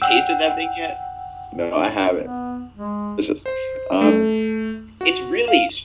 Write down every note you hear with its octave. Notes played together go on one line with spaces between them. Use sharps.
F#5 G5 E6
B3
G#3
C5
A3
F#4
F5